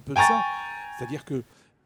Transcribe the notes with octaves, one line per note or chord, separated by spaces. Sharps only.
G5 G#5 A#5 C#6 A6